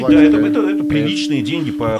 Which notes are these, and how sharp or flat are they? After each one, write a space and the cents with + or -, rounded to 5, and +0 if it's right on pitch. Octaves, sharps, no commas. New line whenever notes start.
D4 +20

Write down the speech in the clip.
платят, да, это, это, это приличные деньги по,